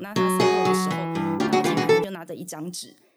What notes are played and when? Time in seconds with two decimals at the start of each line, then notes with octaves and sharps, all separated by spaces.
0.16 F#3
0.40 F#2 F#4 G#4
0.65 F#3
0.91 E3
1.15 G2
1.40 D2 F4 G4
1.53 F#4 G#4
1.64 E3 F4 G4
1.77 F#4 G#4
1.89 A4